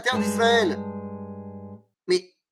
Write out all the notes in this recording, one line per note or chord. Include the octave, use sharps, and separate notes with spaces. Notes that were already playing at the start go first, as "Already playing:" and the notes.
G2 G#3 A#4 A5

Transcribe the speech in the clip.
terre d'Israël. Mais